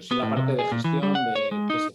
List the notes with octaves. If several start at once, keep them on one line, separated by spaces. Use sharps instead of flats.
B3
A2
C3
G#4
A#2
E3
G3
F#5
C#5
G#3
D#4